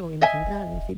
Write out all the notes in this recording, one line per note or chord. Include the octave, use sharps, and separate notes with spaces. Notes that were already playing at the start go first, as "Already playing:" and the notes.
D#5 E5 G#5